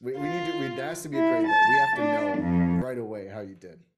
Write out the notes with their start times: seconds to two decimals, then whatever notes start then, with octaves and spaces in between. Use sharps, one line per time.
0.17 F4
1.14 E4
1.47 A5
1.97 D4
2.38 F2